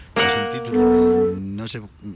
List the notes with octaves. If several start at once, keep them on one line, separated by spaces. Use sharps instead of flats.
A#3 A#4 F#5
B3 A4